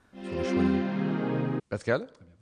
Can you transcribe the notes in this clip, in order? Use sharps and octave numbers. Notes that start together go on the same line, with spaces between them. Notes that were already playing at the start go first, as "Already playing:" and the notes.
G3 C4 F4 C5
C3 D#3 A#3 D#4 G#4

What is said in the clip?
sur les choix de vin. Pascal?